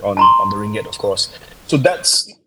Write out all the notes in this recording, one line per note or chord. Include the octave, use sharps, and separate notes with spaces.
A5 A#5 C6